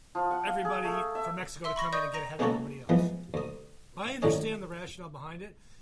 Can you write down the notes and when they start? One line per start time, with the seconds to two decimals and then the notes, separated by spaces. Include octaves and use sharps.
0.15 F3
0.31 F#5
0.47 F5
0.65 G#4
0.84 A3
1.15 E5
1.64 E5 C6 E6
1.76 B5 C#6 A#6
1.93 D5 D#5 C#6 D#6 G6 A#6
2.14 A#5 A#6 F7
2.39 G#3 A#3 B3 C#4 F#4 A4
2.89 E3 F3 G#3 B3
3.34 D2 D#6
4.22 A2 D3 D#3 C#4 D#6